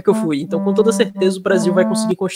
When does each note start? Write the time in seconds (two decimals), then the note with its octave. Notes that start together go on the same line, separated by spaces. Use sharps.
0.08 A3
0.43 G3
1.15 G3
1.50 A3
1.63 G3
1.77 A3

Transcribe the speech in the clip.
que eu fui. Então, com toda certeza, o Brasil vai conseguir